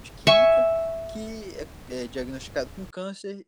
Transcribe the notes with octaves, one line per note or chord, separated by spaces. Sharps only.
E5 G#5 C#6